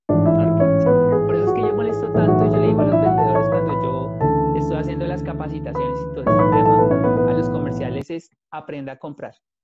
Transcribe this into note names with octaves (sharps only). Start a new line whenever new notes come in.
A1 G#2 E3 D4 D5
E4 E5
E4 E5
C#4 C#5
B3 B4
G#4
G#4
F#4
G#4
G#4
B1 A2 E3 G#4
F#4
G#4
G#4
A3 A4
D4 D5
E4 E5
F#4 F#5
A4 A5
C#5 C#6
B4 B5
B4 B5
D2 C#3 E3 A4 A5
B4 B5
B1 A2 E3 C#5 C#6
B4 B5
A4 A5
A4 A5
B3 B4
C#4 C#5
B3 B4
B3 B4